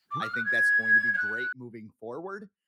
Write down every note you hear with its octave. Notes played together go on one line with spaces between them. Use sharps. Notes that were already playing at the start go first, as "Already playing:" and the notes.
D6
F6
F#6
G#6
G#6
F#6